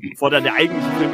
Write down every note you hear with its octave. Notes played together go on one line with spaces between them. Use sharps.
E4
D#3 B3 C#4 E4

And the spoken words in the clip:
bevor dann der eigentliche Film